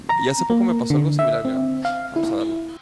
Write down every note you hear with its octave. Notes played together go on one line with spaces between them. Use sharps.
A#5
A#3
D3
E5
C4
F5
E4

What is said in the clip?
y hace poco me pasó algo similar. Mira, vamos a verlo.